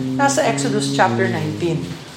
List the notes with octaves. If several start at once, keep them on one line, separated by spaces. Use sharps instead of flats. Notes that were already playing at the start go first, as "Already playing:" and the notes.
Already playing: C3
C#3
A#2
G#2
F2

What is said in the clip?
Nasa Exodus chapter 19.